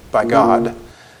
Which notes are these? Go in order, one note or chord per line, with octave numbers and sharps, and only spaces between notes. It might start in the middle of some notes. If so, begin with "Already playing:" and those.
A#2
C#3
A#2